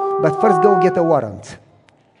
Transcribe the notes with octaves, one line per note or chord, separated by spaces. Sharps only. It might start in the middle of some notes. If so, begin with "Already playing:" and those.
Already playing: G4
F#4